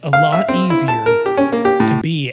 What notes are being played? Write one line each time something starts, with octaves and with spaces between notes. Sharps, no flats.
F5
E5
C4
E4
A5
A#4
G4
C#4
A#3
G4
A2